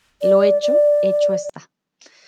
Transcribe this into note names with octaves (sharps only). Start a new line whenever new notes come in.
D5
D5